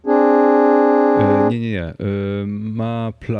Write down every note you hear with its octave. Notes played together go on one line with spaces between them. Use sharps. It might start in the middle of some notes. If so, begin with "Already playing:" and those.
C4 D4 G#4